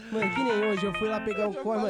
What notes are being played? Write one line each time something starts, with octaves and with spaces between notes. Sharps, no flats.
F3 A4
A#4
A3 C4 B4
C#5
F3 D#5
D#5
A3 C4
E5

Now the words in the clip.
Mano, que nem hoje, eu fui lá pegar o já corre, mano.